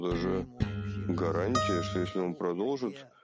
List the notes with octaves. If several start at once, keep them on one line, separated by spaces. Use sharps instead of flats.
F#1 B3
D2 G2 G#3
D#5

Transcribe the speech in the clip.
даже гарантия, что если он продолжит